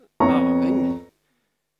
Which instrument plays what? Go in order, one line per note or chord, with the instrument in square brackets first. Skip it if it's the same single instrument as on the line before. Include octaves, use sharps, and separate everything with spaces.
[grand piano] F2 B3 C#5 A#5 C#6